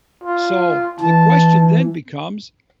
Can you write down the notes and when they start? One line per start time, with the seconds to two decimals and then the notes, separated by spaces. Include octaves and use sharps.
0.23 F4
1.00 E3 A5